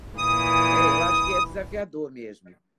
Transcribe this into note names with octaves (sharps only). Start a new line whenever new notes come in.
A#2 E3 D#6